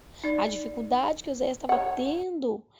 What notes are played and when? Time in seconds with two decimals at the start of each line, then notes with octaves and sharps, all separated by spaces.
0.24 D#4 D5
1.69 C#5 F#5